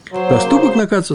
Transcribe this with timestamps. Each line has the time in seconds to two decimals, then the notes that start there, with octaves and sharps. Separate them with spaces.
0.12 F#3 C5
0.28 A#3
0.44 C#3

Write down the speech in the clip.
Проступок наказывается